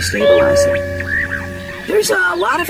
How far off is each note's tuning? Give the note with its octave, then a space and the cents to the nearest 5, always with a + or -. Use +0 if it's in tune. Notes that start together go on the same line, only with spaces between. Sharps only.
C#5 +45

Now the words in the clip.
stabilizer. There's a lot of